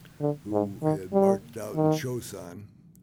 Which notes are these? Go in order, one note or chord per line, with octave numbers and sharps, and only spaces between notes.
D3
G#2
D#3
G3
D#3